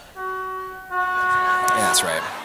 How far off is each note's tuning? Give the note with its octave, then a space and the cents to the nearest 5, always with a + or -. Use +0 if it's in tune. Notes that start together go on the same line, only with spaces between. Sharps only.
F#4 +25
F#4 -15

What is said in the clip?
Yeah, that's right.